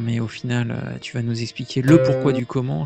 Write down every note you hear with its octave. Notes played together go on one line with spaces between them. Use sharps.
C3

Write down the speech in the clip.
mais au final, euh, tu vas nous expliquer le pourquoi du comment.